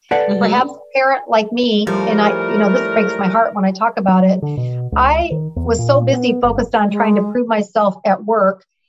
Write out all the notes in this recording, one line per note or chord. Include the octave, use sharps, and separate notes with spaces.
A4 B4 D5 F#5 A5
A2 F3 G3 A3 A#4
F#3
D3
B2
C#2
D#3
E2
A#2
B3
G1
G#3